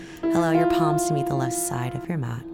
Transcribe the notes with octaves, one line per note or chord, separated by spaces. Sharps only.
E4
F4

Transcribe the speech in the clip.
Allow your palms to meet the left side of your mat.